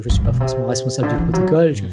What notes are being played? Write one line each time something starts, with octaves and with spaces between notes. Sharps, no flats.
G2
B2
C3
D3
E3
F#3